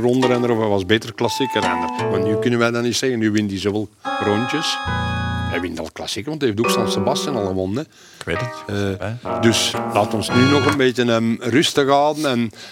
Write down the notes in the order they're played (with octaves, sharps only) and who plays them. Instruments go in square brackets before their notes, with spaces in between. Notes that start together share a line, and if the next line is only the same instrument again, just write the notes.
[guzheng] D#4 G4 A#5
[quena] A5
[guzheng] B3 A#5
[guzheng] A#2 [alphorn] A3
[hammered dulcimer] C4 C#4 [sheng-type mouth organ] G#5 D#6
[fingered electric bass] F2 A#2 [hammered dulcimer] B4
[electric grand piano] F#3 G3 B4 C#6 D6 D#7
[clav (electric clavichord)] D#4 G4 D#5
[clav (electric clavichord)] F#2 A#2 [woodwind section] D#5 E5
[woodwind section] C#2 A3 [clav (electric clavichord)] A#2 G3
[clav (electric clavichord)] C2 B2 E3 [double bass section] G#2 F#3 [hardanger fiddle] G#5 C#6 [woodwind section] F6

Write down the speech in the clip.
rondrenner of hij was beter klassieke renner. Maar nu kunnen wij dat niet zeggen. Nu wint hij zoveel rondjes. Hij wint al klassiek, want hij heeft ook San Sebastian al gewonnen. Ik weet het. Eh, dus laat ons nu nog een beetje hem rustig houden en